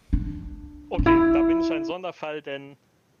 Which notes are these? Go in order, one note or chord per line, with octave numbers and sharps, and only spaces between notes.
D4
D4
E4